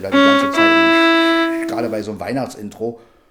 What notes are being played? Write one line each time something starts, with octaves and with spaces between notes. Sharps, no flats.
C#4
E4